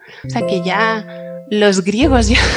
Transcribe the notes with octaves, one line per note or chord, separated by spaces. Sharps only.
C3
F3 C5 E5
B1 F#2 G#3 A#4 C5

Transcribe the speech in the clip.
O sea que ya los griegos ya